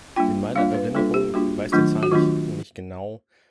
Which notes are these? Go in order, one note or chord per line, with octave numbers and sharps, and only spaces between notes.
G3 A#3 D4 F4 G5
G3 A#3 D4 F4 F5
B4
G3 A#3 D4 F4 A4
G4
G3 A#3 D4 F4 F#4
D#3 F#3 A3 D4 F4
F#4
D#3 F#3 A3 D4 F4